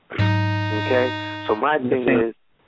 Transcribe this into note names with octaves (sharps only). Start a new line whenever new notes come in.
G#2 F#3 D#4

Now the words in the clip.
Okay? So my thing is